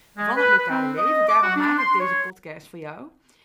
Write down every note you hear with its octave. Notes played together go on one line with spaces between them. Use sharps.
G#3
B4
B4
C4
D#5
D6
F#4
D4
C6
C#5